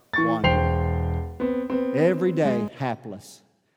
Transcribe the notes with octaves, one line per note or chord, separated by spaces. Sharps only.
E3 C#6 A6
E1 C5 G5 C7 F7
B3 C4
B3 C4
G#3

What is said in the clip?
wandering. Every day, hapless.